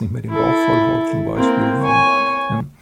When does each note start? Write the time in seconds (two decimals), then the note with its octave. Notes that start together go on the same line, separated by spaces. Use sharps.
0.29 E4 A4
1.35 A#3 C4
1.81 C#5 G#5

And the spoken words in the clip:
nicht mehr den Bauch vollhaut zum Beispiel. Und, ne,